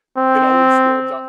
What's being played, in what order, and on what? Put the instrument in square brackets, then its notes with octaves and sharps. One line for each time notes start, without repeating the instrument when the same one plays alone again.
[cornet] C4